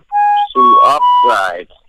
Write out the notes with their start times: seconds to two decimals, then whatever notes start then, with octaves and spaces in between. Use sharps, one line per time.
0.13 G#5
0.56 C#6
1.00 B5